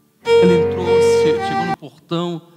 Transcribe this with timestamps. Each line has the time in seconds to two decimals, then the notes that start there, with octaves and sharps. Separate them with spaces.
0.25 F#2 C#3 G3 B3 A#4
0.82 A#4
1.38 A#2 A#3 G4